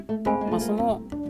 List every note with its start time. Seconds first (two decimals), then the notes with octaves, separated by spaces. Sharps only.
0.09 A3
0.26 G#3 G#4 C5 F5 G#5 B5
0.41 G#3
0.51 A3
0.61 A#3